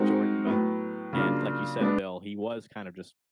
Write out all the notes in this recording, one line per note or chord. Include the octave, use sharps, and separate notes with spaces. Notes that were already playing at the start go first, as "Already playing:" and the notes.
Already playing: G#3 C4 D#4 F#4 A#4
A2 F#3 B3
C#3 F#3 A#3 D4 F4
G#3 B3 D4